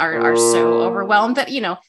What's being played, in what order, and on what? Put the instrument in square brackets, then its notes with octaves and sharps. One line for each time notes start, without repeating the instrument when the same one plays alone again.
[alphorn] A#2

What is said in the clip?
are are so overwhelmed that you know